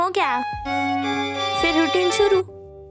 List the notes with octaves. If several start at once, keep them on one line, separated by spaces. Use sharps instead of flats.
G#5
C#4 F#5
G#4 D6
G4 C#5 D6
A4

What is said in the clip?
हो गया फिर रूटीन शुरू।